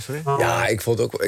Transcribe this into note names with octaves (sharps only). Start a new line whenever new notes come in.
C#3
A#2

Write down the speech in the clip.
Ja, ik vond ook.